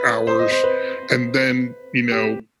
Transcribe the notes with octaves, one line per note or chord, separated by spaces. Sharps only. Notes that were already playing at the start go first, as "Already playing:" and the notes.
Already playing: B4
C5
D#5
C5
B4
G4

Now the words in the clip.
hours, and then, you know,